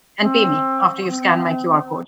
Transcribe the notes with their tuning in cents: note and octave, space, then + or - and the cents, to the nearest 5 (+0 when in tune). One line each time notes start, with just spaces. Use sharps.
C4 +25
C4 -30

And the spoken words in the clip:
and pay me after you've scanned my QR code.